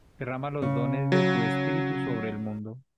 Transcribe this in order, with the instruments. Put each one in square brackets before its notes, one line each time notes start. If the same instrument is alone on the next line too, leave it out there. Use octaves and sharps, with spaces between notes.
[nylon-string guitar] C#3
[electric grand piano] F#3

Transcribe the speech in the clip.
derrama los dones de tu Espíritu sobre el mundo.